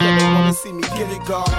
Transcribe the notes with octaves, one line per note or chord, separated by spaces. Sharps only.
F3